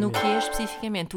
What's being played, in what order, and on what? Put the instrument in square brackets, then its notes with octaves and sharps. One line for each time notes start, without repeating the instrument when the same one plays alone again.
[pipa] D4 A4 G5 C6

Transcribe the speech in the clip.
No que é especificamente.